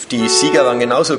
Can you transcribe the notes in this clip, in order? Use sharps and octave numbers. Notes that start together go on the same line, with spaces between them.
F#4 A4